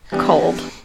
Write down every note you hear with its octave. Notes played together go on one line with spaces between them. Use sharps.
E3 G3 B3 D4 G4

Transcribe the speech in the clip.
cold.